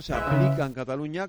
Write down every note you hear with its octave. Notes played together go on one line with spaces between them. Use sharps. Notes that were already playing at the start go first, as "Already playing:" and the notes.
B2 G#3 E4 B4 E5
C#3